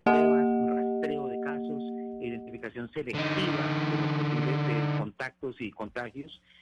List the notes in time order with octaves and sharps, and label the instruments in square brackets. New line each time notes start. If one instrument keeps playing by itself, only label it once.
[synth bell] A#3 G4 D#5 F#5
[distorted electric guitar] D3 D#4